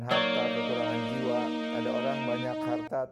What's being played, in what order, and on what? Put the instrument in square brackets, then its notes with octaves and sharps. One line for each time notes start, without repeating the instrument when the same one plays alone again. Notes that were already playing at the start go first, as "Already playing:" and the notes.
[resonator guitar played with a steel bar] F#3 C#5 D5 [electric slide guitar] A#3 [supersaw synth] D#4